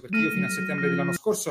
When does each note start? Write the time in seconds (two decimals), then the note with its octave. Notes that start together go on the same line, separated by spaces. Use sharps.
0.09 F#3
0.13 A3 F6 A#6 D#7
0.35 F#3
0.56 F#3
0.78 F3 F6 A#6 D#7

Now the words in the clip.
perché io fino a settembre dell'anno scorso